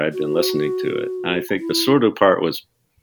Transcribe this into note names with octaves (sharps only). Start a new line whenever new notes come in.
F#4
E4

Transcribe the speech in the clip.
I'd been listening to it. And I think the surdo part was